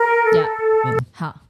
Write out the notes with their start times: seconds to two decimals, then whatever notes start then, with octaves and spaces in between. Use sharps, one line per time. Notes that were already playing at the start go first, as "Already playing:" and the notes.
Already playing: A#4
0.24 A4